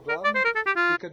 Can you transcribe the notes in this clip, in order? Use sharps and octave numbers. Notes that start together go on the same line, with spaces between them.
A#4
D5
C5
A#4
A4
G4
F4